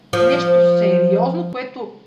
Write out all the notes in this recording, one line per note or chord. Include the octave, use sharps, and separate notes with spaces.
F3